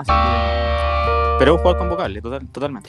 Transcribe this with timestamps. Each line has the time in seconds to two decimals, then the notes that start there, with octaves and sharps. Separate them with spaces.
0.09 D2 D5 F5 G5 C#6 E6
1.07 A#4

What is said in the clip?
así que Pero es un jugador convocable, total, totalmente.